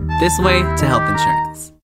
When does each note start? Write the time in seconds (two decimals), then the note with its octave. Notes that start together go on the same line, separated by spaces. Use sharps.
0.10 A5
0.42 C4
0.59 E4
0.89 G4
1.14 A#5